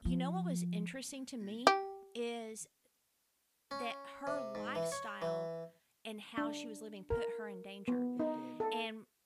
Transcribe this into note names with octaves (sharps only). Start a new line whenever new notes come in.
F3
G4
C#4
C3
G#2
E3
C#5
E3
D4
A#4
B3
D#4
A4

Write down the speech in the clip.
you know what was interesting to me is that her lifestyle and how she was living put her in danger. It did. And